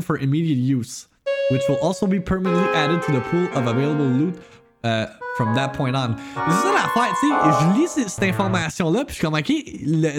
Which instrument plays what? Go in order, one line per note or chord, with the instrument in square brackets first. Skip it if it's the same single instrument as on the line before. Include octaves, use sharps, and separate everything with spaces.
[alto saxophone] C#5
[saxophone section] C4 G#4
G4 A4
C3 A#3
[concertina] B4
G#3 C#5
C#4
C#4 F#4 A#4 D5 F#5 C#6
B4 A5 C6 C#6
G#3 A3 C4 D4 D5 F#5
[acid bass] A2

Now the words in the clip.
for immediate use, which will also be permanently added to the pool of available loot uh, from that point on. C'est ça l'affaire, tu sais, je lis cette information-là, puis je suis comme, ok, le,